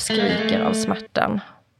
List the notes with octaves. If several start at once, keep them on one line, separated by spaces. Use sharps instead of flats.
A3
A#3
G#3
A3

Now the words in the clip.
skriker av smärtan